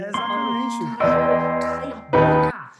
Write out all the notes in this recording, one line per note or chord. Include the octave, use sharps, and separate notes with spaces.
A#3 C6
E2 D5 D#5 G5 C6 E6
D#2 D#4 B4